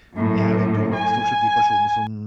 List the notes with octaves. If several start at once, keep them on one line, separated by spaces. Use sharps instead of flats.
F#2 A2
G#5